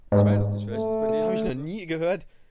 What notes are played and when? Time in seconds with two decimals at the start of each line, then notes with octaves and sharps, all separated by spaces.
0.12 G#2
0.72 A3